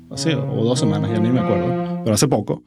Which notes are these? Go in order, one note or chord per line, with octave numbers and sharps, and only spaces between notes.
C#3
D#3
F3
F3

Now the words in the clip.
así, o dos semanas, ya ni me acuerdo, pero hace poco.